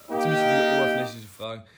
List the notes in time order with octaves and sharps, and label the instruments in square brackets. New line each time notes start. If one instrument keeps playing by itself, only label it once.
[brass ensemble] A#3 D#4 G4